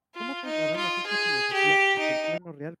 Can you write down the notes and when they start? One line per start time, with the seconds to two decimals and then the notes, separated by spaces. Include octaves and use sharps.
0.15 F4
0.45 D#4
0.77 F4
1.07 G#4
1.53 G4
1.99 D#4